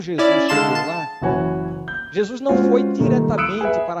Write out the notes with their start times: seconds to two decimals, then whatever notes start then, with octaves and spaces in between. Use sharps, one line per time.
0.18 C#4 E4 D5
0.49 D3 G#3 F5 A5 C6 E7
0.75 A5
1.22 F#1 E3 F#4 C#5 G#5
1.88 G6
2.49 G#3 C4 C#4 F4 F#4
2.99 A#2 D#3 G3 A3
3.38 D#6 E6 F#6 C#7 D7 E7
3.61 G#4 B4 E5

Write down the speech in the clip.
Jesus chegou lá, Jesus não foi diretamente para